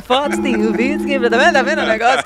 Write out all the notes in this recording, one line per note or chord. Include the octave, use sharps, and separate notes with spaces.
G#3 E4 F4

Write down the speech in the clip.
fotos, tenho vídeos que pra... Tá vendo? Tá vendo o negócio?